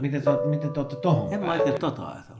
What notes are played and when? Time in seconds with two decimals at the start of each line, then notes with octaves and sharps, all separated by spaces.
0.27 B4 D5
1.59 A4 C#5